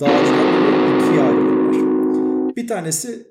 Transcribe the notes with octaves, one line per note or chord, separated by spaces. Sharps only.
C4 D#4 F#4 A4 A#4 C5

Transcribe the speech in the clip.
dağcılar böyle bir ikiye ayrılırlar. Bir tanesi